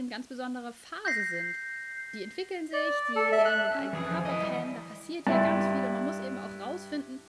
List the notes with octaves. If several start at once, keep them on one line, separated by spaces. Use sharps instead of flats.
G6 A#6 C7
D5
A4
E5
F#6
C#4
F2 E3 G#4
F3
E3 E4 D#5
G3
G2 E4 C6